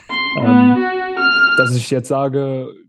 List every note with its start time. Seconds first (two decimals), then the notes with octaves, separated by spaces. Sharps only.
0.11 C6
0.43 B3
0.77 F#4
1.19 F6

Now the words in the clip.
ähm, dass ich jetzt sage,